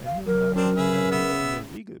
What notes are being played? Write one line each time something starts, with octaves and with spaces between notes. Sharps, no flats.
F5
F#3 A#4
F#2 C4 D4 A#4
C#3 G#4 B4 E5
B3 E5